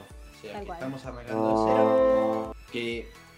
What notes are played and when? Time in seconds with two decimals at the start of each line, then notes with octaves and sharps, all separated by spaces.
1.30 A2
1.68 C4
2.09 A2